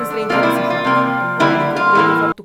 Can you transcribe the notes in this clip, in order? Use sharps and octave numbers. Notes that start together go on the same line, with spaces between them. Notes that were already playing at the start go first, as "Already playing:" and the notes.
Already playing: D3 F3 A3
D4
C3 G3 A#3 F4
E4
F4
F4
C3 G3 A#3
D3 G3 A#3 E4
F4
A2 E3 A#3